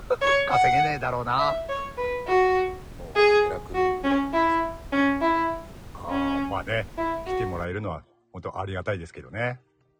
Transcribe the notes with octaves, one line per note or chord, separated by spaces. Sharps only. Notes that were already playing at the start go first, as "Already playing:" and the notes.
C#5
F#5
E5
C#5
B4
F#4
G#4
F#4
C#4
E4
C#4
E4
C#4
E4
F#4